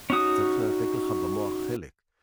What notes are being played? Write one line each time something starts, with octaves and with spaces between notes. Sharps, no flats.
C#4 D#4 F#4 D#6